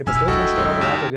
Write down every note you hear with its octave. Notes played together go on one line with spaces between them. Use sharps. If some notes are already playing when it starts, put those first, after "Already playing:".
E1 E4 G#5 E6 F6
G#3 D4 F#4 A4 D#5 G5
F#2 G#3
D#2 F6 E7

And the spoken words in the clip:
etwas älteren Steuerberater, die